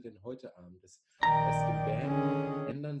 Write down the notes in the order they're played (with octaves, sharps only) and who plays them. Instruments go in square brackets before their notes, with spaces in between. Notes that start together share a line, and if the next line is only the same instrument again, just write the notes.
[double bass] A#1 D#3 [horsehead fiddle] D5 G5 [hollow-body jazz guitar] A#5
[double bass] D3 D#3 [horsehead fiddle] C#4 G#4